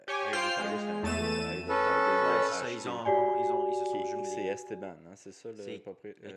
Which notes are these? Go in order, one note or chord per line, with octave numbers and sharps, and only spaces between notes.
G4 C#5 G#5
F4 C5 G5 F6 C7
G#3
E2 A3 A6 D#7 E7
C#4 A4 B4
F#4 G4 D5 G#5